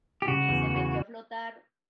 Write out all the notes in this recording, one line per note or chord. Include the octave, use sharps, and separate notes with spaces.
G4
C#3 F#4
E2
E3